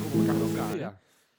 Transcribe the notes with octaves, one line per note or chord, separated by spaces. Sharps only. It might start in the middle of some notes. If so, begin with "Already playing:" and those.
Already playing: A2 E3 G#3
A2 E3 G#3